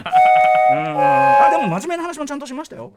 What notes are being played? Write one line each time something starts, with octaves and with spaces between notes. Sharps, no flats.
D#5 F#5
C5 C#5 G#5